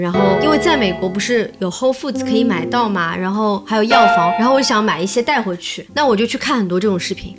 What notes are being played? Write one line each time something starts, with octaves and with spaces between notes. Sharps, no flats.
D2 F#4 G#4 A4 B4 E5
C4
A#2
A#4 F5 A5 A#5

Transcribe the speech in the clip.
然后，因为在美国不是有 Whole Foods 可以买到嘛，然后还有药房，然后我想买一些带回去，那我就去看很多这种视频。